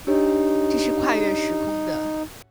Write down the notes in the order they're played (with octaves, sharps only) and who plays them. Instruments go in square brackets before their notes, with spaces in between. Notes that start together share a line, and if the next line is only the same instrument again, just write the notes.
[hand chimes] D4 G4 C#5 [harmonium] D#4